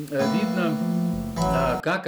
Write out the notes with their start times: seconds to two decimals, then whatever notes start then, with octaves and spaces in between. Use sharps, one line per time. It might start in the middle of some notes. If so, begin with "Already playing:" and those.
0.20 A2 A#3 B4
0.81 F3
1.13 F#1
1.37 A1 E3 F#3 B5